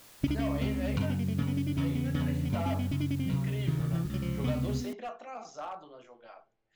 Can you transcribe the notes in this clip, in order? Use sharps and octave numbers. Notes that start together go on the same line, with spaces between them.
C#2 C#3 C#4 D4
C#4
C#2 C#3 C4
F#2 C#3 C4
B3
A#3
A3
F#2 C#3 A#3
B3
C#4
D4
E2 C#3 C#4
B3
E2 C#3 B3
B3
F#2 C#3 A#3
C4
B3
F#2 C#3 C#4
D4
C#4
C4
D2 C3 F#3
D2 C3 D#3
D#3
E3
C#2 C3 F3 F#3
F3
C#2 C3 B3